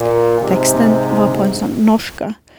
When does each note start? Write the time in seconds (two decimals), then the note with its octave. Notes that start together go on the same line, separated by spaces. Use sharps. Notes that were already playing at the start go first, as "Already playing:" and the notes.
Already playing: A#2
0.40 G#2 C3